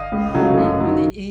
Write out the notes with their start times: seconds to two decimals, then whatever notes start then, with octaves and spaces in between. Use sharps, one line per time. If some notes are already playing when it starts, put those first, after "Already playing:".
Already playing: D#5 F5
0.12 C#2
0.34 C#3 F#3 A3
0.58 F#2
0.80 D#3 F#3